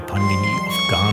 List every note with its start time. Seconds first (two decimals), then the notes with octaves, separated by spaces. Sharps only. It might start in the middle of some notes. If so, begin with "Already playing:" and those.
Already playing: D#3 F3
0.18 G3 C6
0.71 C#6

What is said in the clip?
Pandemie oft gar